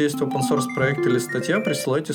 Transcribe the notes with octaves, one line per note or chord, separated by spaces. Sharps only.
C4
G5
B3
D6
C7
D3
F4
F6
A#6
C5
D7
D5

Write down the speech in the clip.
есть open source проект или статья, присылайте